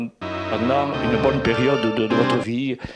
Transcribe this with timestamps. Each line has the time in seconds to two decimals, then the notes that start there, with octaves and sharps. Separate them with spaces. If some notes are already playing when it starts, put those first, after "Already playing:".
0.22 F#2 D#4 E4
0.94 D2 C3 A3 D#5 G5
1.45 A4 D5 F6
2.10 C3 G3 C4 D4 G#4